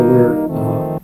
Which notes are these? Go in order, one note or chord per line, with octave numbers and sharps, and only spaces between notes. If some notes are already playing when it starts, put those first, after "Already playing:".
Already playing: G2 D#3 A#3 D#4
F2 D#3 A3 C4 D#4